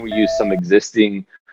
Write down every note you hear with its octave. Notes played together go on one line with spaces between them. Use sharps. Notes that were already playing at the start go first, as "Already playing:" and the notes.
E5